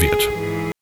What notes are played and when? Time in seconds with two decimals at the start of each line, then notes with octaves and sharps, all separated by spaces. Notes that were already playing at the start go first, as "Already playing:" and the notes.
Already playing: G#4
0.29 G#2 E3 G#4